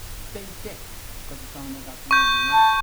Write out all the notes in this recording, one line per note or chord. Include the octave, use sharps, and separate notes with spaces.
C#6 G6
A5